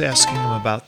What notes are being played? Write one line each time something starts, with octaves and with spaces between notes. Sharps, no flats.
D#4
A4
C4
A4